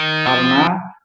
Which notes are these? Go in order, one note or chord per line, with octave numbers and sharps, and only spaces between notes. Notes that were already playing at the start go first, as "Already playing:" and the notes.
Already playing: D#3
F3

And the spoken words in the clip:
Karena